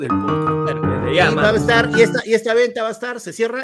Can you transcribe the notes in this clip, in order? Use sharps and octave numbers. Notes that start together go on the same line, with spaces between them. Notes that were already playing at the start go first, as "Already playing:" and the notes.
G2 D#6
D#3 D6
D#3 D#6
D#3
G1
D#3
D#3
E1 D6
D3
D3 F6
F3 F#6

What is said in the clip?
del podcast. Claro. Desde Y va a estar, y esta, y esta venta va a estar, se cierra